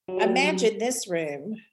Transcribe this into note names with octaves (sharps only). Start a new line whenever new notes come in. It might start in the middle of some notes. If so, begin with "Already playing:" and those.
F#3
G3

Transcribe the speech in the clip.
imagine this room